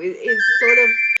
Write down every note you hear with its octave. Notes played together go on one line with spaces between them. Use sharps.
A6
G6
A6
C7
D7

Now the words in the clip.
It is sort of,